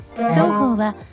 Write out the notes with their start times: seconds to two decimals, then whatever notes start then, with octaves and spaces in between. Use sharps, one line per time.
0.18 A#3
0.29 E3
0.39 G#3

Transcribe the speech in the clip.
双方は